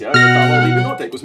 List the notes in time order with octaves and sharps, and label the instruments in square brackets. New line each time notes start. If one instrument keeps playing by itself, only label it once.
[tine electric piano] B2 [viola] F#5 [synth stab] F6 A#6